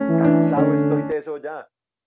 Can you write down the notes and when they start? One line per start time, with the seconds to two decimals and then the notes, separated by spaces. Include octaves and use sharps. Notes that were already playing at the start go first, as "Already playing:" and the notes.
Already playing: A3 C#4
0.09 E3
0.24 D4
0.57 D3 C#4